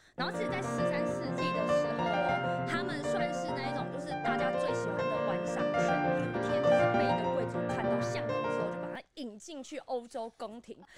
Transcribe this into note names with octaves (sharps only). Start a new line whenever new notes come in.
F3
A#3 D4
C3
A#3 D4
F3 D5
A#3 D4
C3
F3 C4
F3 C5
A#3 D4
D3 D5
A#3 D4
F3 A#5
F5
D4 G5
C3 F5
F3 C4
C3
G3 D4
D3
A#3 D4 D5
F3 F5
C4
C3 A#5
A#3 D4 G5
F3
D4
D3 G5
G3 A#3 F5
F3 D5
C4 C5
A#2 A#4
F3 D4
D3 C5
A#3 D4
F3
A#3 D4
D3 D5
F3 A#3 D4 F5
D3 G5
F3 C4
A#2
G3 A#3 D4
C3 D5
F3 A#3 D4 D5
G5
A#2 F5
G3 D4 G5
F3 A#5
C4 A#5
A#2
F3 A#3 D4
C3 G5
G3 A#3 D5
A#2 D5
A#3 D4
D3 C5
A#3 D4 A#4
F3
D4